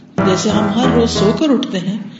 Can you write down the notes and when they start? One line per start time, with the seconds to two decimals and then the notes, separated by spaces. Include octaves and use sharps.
0.18 G#2 E3 G3
0.50 G#2 E3 G3
0.83 E2 E3 G#3
1.15 E3 G#3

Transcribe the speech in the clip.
جیسے ہم ہر روز سو کر اٹھتے ہیں،